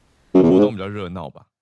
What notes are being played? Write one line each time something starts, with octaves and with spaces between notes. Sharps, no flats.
F#2
E2
F#2
G#2